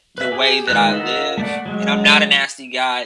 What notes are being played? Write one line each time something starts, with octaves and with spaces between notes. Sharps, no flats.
B4 E5
G4 G#4 G#5
D#3 G#3 D#4 B4 F#6
F4 A#4 D#5 E5 F#5
A3 D5 F#5
F#3 G#3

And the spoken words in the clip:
the way that I live. and I'm not a nasty guy.